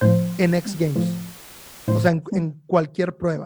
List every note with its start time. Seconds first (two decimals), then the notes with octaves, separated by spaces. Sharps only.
0.01 A2 F3 C5
0.95 A2 F3
1.88 A2 F3 C5